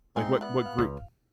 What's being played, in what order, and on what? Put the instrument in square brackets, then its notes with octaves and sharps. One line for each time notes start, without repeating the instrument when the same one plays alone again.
[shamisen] E3 F4 G#5 [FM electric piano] G#3 [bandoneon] C4 D#4 C6
[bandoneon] B3 F#6 [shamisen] E4 D5
[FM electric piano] F5
[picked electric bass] C#2